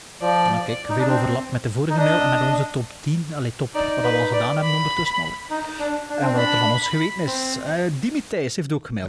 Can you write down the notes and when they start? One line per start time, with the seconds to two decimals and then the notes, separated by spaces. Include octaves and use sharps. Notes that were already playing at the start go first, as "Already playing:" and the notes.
0.21 F3 D5
0.90 D#4
0.99 D4
1.09 C4
1.90 D#4
1.97 D4 D#5
3.74 D#4 D5
4.03 B4
4.33 D5
4.63 B5
5.50 D#4
5.79 D4
6.09 D4
6.22 C4
6.34 D4 B5
7.27 C4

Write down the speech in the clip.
Ah, kijk, veel overlap met de vorige mail en met onze top 10. Allee, top wat we al gedaan hebben ondertussen al. hè. En wat er van ons geweten is. Eh Dimi Thijs heeft ook gemeld.